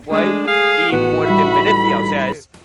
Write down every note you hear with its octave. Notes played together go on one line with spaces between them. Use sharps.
G#3 A3 D4 A4
G#4 F5
A1 B3 F#4 F#6 E7
G3 D4 D#4 E5 B5
A4